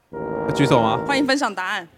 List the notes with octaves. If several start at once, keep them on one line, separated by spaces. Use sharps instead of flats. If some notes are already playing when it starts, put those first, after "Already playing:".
A1 D#2 A#4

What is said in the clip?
要举手吗？欢迎分享答案。